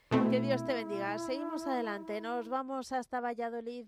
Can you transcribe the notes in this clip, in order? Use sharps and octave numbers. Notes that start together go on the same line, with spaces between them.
B2 A3 C4 E4